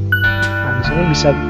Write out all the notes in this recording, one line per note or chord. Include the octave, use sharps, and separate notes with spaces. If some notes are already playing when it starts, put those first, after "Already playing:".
F#6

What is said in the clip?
Nah di sini bisa